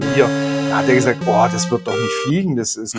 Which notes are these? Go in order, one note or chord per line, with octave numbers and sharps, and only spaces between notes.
D3 C#4 C#5
F3
G4 A#4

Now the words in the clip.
oder wir. Da hat er gesagt, oh, das wird doch nicht fliegen, das, das mhm.